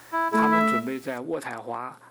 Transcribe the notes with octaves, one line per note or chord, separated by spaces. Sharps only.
E4
A3 E4
E5